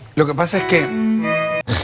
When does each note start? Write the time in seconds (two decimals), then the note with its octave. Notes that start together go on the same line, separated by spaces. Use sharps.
0.54 E4 F#4
0.87 A3
1.21 E3 D#5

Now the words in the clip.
Lo que pasa es que